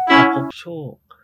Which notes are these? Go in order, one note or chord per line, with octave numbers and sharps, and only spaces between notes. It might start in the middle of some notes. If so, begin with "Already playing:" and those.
Already playing: F#5
C#4 E4